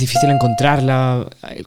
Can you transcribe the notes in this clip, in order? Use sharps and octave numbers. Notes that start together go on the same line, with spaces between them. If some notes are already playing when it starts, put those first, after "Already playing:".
F5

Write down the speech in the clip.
difícil encontrarla eh,